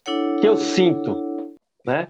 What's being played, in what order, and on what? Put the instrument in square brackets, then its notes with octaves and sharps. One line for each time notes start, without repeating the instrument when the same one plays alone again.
[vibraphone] D4 E4 A4 C#5 F#5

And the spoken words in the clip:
que eu sinto, né?